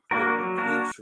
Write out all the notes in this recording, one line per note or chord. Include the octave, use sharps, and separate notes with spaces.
A#3 D4 F#4 A#4
F#3
A#3 D4 F#4 A#4